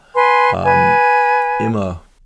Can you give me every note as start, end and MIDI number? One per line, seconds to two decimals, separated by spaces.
0.15 0.51 71
0.15 0.51 80
0.15 0.51 84
0.64 1.68 71
0.64 1.68 80